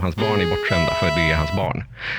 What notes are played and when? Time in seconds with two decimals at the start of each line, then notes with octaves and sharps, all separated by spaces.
0.17 G#4
0.69 E5 B5